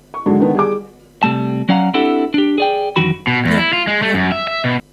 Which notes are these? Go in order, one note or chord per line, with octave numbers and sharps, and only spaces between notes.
C#6
G#2 D3 F#3 G#3
D3 D#3 B3
G3 G#4 D6
C3 G3 A3 A5
F#3 C#4 D5 F5 F#5 A#5
C4 D4 E4 G4 A4 F#5
D4 G4
G#4 D5 G5
F#2 D#3 E3 F#4 B5
B2
E2
E4
F4
G#3
A3
F#2
E5
E5
B2